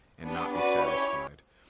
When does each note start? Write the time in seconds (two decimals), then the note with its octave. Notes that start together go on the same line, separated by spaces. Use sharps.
0.23 B3 D4 G4
0.52 C#4 F#4 B4 D5
0.83 C#4 E4 G4 C#5